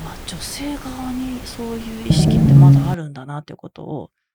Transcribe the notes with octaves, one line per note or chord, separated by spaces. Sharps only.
D#3
F#3
A3
D#3
C#3